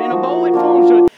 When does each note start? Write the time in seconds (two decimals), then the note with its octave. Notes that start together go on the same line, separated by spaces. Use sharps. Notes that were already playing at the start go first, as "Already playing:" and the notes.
Already playing: A#3 D#4 F#4
0.11 F3
0.54 A#3 D4 F4